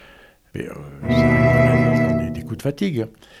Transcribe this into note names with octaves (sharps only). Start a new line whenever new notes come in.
D#2 B2 E5